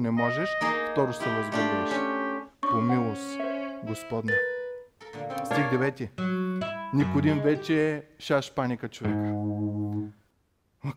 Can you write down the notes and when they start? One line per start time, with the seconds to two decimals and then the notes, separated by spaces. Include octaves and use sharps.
0.18 D#5
0.61 A#3 D#4 G#4
1.20 E4 F4 G4
1.52 A3 D4 F4 G4
1.91 C#4 G4
2.63 C#4 D4 C#6
2.89 C5 F#5
3.39 C5 E5
3.86 E4
4.28 A#4 B4 A6
5.01 A4 A#4
5.13 A#2 D3 A#3
5.30 C#3 C4 F4 G5
5.51 A#3 D4 F4 C#5 A5
6.18 F#3
6.61 E4
7.00 F#2
7.29 G#3
7.55 G4
9.05 G#2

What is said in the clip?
не можеш, второ се възгордееш. По милост Господна. Стих 9. Никодим вече е шаш паника човека. Но